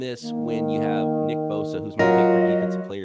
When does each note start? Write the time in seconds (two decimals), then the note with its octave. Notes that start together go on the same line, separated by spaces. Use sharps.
0.21 D#3 A#3
1.99 F#3 F4 A#4 D#5